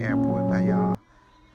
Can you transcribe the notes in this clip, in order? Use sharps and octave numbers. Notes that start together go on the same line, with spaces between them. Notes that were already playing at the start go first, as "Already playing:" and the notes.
Already playing: A#2
C#4
F#3
F#3
G#4